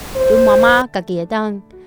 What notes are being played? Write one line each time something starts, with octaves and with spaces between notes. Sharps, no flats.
C5